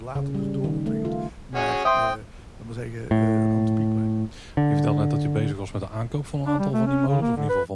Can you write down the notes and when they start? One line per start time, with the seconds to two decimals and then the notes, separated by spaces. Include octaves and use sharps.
0.15 C#3
0.35 G3
0.64 D#3
0.86 A3
1.05 F4
1.55 C#4 F#4 G#4
1.85 C5 E5 G5 C6 D#6
3.11 A2
4.57 D3
6.46 D4
6.59 G3
6.73 A3
6.86 C#4
7.07 C#3
7.22 A#3
7.36 D3
7.49 B4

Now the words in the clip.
later dus doorontwikkeld naar, uh, laat maar zeggen, uh, het Antropiekplein. Je vertelde net dat je bezig was met de aankoop van een aantal van die molens. Of in ieder geval